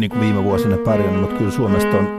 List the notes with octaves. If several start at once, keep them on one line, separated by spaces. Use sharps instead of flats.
B3
A#3
G#3
B3
G#3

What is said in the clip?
niin kuin viime vuosina pärjännyt, mutta kyllä Suomesta on